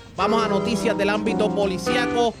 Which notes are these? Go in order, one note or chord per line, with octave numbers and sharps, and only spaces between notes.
F#2 E3 G3 G#4
D#4
F3 G3 C#4 F#4
E3 B3 D4 G4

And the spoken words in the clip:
Vamos a noticias del ámbito policiaco.